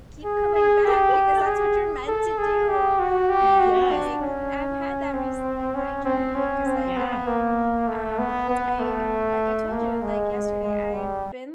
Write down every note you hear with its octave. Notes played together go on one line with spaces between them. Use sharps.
G#4
G#4
G4
G#4
A4
G#4
G4
F#4
G4
F#4
D4
C#4
C4
C#4
C4
C#4
C4
B3
A#3
A3
B3
B3
A3
A#3
G#3
G#3
G#3
G3